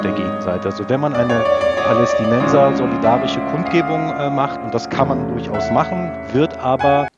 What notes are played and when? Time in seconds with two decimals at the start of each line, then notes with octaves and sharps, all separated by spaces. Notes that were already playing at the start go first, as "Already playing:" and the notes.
Already playing: G#1 G2 D#3 G#3 C#5 D#5
1.14 D5
1.30 C#5
1.45 D5
1.61 D5
1.77 C#5 D#5
1.93 D5
2.09 D5
2.24 D5
2.40 D2 C#3 F3 G#3 C#5 D#5
3.03 D5 E5
3.65 D#5 F5
4.92 E2 C3 E3 A3 C#4
5.54 E5 F#5
6.79 F#5 G#5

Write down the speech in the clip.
der Gegenseite. Also wenn man eine Palästinenser solidarische Kundgebung äh, macht, und das kann man durchaus machen, wird aber